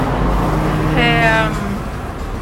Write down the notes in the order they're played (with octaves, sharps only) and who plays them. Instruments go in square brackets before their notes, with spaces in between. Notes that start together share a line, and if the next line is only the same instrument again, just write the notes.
[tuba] F3
D#3